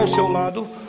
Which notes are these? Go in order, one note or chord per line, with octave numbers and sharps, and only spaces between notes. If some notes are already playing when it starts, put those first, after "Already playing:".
Already playing: C#3 F#3 C#4
A#5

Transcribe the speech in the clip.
ao seu lado,